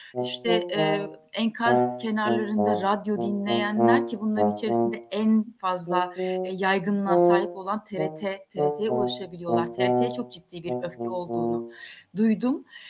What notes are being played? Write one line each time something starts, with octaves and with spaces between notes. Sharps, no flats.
B2
F3
D#3
B2
A#2
G#2
A#2
A#2
A#2
G#2
A#2
F3
F#3
F3
D#3
D3
B2
A#2
B2
B2
A#2
A#2